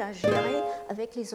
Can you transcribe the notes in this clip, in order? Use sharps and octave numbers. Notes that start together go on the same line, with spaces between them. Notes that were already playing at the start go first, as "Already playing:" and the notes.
G#4 C5 D5 F5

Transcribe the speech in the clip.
à gérer avec les